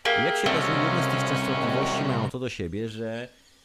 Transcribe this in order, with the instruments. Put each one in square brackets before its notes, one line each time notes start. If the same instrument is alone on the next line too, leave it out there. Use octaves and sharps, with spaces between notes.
[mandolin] A#3 G4 [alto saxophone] G#4 [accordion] E5 F5 G5
[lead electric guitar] C2 C3 [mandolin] A3 C4 [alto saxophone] C#4 [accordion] F#4 D#5 F5
[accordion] D#3 G#3 F#4